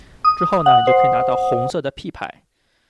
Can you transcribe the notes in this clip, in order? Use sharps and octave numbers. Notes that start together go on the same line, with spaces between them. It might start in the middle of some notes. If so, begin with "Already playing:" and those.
D#6
F#5
C5